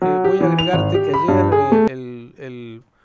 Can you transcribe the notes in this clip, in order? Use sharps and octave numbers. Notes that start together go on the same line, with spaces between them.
F#3
G4
E3
F7
G#1
G4
B5
G2
G#4
A3